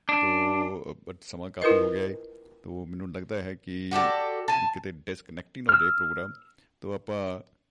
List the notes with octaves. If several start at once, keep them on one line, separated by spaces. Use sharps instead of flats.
D4
E4 F4 A#4 B4 D#5
F#4 G4 A4 D5
G#5 A5
E6 F6